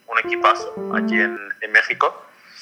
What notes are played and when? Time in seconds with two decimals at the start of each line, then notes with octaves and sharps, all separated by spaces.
0.24 F4
0.41 F5
0.60 A4
0.77 G3
0.93 A3
1.11 F4